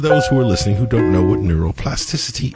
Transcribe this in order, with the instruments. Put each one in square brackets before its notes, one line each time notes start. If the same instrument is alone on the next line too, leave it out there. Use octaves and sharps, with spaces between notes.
[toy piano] C5 F#5
[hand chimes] D#4 F#4